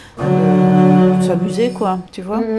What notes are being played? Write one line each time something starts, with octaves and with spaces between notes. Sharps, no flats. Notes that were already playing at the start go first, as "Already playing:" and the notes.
D3 F#3